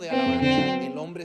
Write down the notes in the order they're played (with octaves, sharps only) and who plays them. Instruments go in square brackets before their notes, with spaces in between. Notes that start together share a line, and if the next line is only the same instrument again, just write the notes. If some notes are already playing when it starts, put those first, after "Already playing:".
[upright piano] B3 [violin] C4
[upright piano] F2
[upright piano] D3 [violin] C4
[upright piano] F#3
B3